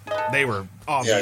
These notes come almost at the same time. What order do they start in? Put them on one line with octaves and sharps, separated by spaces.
G#4 D#5 B4 A4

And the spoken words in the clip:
they were obviously.